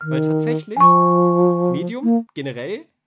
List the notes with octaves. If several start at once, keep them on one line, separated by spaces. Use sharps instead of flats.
D#3 F6
F3 G#5 C#6
A#3